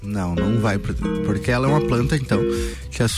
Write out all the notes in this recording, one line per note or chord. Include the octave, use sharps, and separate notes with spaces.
G#3 C4 G#4 C5
F3 G#3 D#4 A#4
D#3 G#3 F4 A#4
G#3 C4 F4 A#4